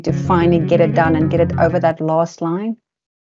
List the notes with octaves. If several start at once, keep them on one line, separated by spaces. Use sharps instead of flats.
C#3 F3
F2 F3
C#3 F#3
G#3
C#3 F#3
C#3 G#3
G#3
C#3 A#3
F#2 C4
C#3 F#3
F2 F3
C3
D#3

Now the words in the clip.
to finally get it done and get it over that last line?